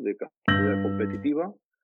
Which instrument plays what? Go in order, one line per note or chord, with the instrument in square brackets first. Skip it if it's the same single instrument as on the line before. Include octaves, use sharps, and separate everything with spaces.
[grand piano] G2 E6 G6 A#6 F#7